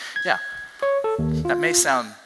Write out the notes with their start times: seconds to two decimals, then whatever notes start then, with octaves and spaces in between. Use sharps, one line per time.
0.16 G#6
0.82 C#5
1.04 A4
1.19 D#2
1.45 F4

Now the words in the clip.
Yeah, that may sound